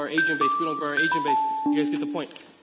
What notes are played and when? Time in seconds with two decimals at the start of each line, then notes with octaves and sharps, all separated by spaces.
0.18 G6
0.41 D6
0.97 G6
1.12 B5
1.28 A5
1.66 D4